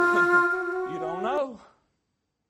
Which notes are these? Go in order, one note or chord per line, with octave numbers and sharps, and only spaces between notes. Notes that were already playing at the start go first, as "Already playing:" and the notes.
Already playing: F4
F#4
F4
F#4